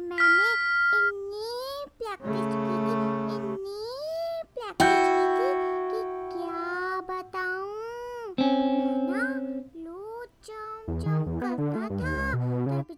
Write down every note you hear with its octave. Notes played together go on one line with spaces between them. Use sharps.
F6 B6
C#3 A3
E4 F#4 G5 G6
C4 C#4
E2
D#3
E2
B3
D3
A3
G2
D#2
C#2
B2
C#3